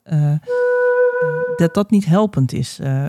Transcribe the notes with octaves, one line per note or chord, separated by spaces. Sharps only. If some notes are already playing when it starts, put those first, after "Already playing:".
B4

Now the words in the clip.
Uh, dat dat niet helpend is